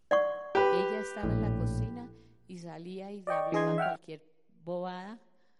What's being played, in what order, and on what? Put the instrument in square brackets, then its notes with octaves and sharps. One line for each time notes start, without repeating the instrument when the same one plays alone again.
[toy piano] D5 F#5 C#6
[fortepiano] G4 B4
[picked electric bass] A#1 A2
[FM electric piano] D5 D#5 G5 C#6
E3 D4 G#4 D#5 C6 G#6
E5 F#5 G5 F6